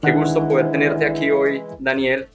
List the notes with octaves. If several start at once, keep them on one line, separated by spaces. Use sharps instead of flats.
D#3 E3 G#3 D4 E4 F#5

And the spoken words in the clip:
Qué gusto poder tenerte aquí hoy, Daniel.